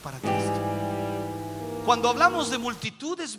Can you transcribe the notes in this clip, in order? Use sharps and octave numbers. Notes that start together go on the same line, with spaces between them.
G#2 E3 G3 G4
A#3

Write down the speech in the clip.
para Cristo. Cuando hablamos de multitudes